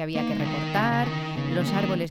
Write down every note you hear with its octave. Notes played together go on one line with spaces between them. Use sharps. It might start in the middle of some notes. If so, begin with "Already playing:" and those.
A#3 B3 D#4
G#3
C#3
D#3
C#3 C#4 E4
C#3
D#3
C#3 B3 D#4
A#3 C#4
C#3
D#3 F#3 A#3
A#3 C#4